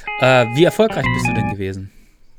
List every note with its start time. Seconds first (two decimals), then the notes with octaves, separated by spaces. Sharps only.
0.07 G#4
0.90 G3
1.04 A#1 B2 C5 B5
1.25 D5 G#5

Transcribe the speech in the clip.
Äh, wie erfolgreich bist du denn gewesen?